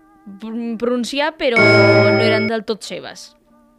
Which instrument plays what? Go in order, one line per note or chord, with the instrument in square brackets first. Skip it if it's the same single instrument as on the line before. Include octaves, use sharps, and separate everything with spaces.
[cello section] A2 [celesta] E4 G4 F6 [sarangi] D#5 [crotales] C#7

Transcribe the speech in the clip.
pronunciar però no eren del tot seves.